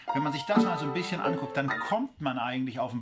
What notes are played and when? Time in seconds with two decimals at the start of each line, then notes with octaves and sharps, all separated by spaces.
0.08 F5 A#5
0.55 G3 A4 F#5 A5 D#6 E6
1.24 C4 C#4 A4
1.68 D#6 F6 A6 A#6